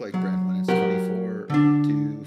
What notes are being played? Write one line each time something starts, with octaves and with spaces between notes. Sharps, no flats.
F#3
F#3 G4 A#4 F#5
D3 D4